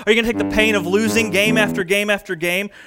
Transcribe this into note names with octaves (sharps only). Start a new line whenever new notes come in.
G2
G#2
E2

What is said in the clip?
Are you going to take the pain of losing game after game after game?